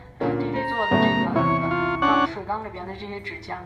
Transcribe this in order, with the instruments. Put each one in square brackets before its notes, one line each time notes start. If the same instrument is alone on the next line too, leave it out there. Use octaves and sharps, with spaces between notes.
[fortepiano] A#2 D3 A#3 [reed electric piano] C#4
[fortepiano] C5 [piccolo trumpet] A#5
[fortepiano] F#2 A2 C#3 [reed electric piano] A3 B3
[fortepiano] E2 C3 [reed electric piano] E4 [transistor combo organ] C#5 [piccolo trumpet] C#6
[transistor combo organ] F4
C#4 D4 F#5